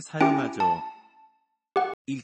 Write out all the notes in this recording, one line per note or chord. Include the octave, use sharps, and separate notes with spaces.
C#4 E4 G4 G5
A5
G4 F#5